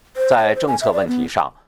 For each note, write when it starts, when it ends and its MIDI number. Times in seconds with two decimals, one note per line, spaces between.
0.17 0.33 72
0.38 0.53 73
0.56 0.64 72
0.68 0.76 80
0.81 0.92 76
0.93 1.04 74
1.08 1.23 59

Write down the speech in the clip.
在政策问题上，